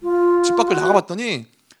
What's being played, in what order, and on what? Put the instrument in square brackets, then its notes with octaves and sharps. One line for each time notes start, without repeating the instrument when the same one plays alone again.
[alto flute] F4
F#4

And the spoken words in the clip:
집 밖을 나가봤더니